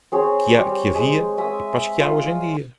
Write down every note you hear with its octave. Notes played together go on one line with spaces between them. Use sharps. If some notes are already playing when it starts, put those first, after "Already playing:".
C4 G#4 C#5
G3
G#3
G#3 E5 D#6
F4 F5